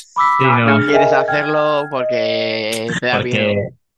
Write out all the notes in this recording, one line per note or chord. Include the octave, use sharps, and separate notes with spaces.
B5 D6 E6 B6
D4 G#4 F6 C#7
G#4 A#4 D#5 E5 G5 G#5
G5 F6 G#6
D#5